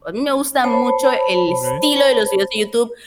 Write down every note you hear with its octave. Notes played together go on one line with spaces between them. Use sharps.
C5 C#5 A5 B5